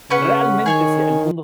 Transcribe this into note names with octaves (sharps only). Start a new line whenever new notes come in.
C#3 C#4 B4 F#5
D#3 G#4 C#5 G#5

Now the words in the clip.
realmente el mundo